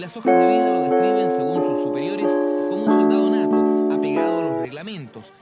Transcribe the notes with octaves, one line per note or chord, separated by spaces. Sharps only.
C4 F4 A4 C#5 F#5
C4 F4 A4 C#5 F#5
D4 F4 G#4 C#5
D4 F4 G#4 C#5
A3 D4 F#4
A3 D4 F#4
E4 G#4 B4 E5 G#5